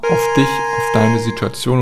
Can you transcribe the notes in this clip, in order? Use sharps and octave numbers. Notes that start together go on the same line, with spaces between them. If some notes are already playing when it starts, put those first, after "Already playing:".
A#4 G#5 A#5 C6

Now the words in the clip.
auf dich, auf deine Situation